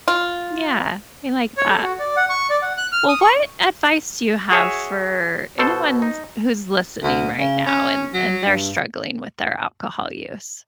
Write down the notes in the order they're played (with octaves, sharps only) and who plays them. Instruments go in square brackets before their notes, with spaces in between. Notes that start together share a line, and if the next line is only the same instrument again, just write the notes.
[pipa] F4
[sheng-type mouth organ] C#5
A4
F#4
D5
F#5
C#6
D5
F#5
F#6
F6
D#6
C#6
[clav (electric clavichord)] F#4 G#4 C#5 E5
B2 A4 C5
D#4
[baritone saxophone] D2
C#3
C#4
F#3
G2